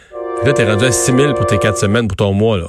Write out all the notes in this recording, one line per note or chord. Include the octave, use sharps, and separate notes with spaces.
F4 F#4 A#4 C5 D5